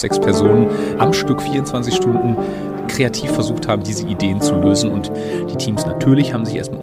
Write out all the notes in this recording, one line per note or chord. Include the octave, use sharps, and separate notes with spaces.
D3 G3 G4
A3 A4
D2 A3 A4
G#3 G#4
D2
D2
D2 G3 G4
D3
D2
D3
F#3 G3 F#4
F4
F#3 G3 F#4
D2 G3 G4
D2
A#2
A3
D4
A#2 D#3 D#4
F3
F3
F3
G#2 D#3 D#4
G#2 D3 D4
D3 F3 D4
G#2
A3
F3
C3
D#3 E3 D#4
C3
C3
D3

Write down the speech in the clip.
sechs Personen am Stück 24 Stunden kreativ versucht haben, diese Ideen zu lösen. Und die Teams natürlich haben sich erstmal